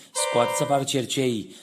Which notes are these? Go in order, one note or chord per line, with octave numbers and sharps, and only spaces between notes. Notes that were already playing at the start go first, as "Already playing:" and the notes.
B4 C5 D5 A#5 B5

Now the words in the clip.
scoateți afară cerceii,